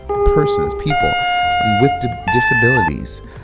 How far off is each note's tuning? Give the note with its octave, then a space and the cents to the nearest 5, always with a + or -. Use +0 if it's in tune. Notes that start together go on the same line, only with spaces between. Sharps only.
G#4 -35
F5 +35
A5 -10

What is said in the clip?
persons, people with di- disabilities